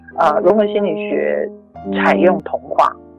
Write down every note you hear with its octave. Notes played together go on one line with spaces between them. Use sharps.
G#3
G3 D4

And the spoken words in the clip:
呃，荣格心理学采用童话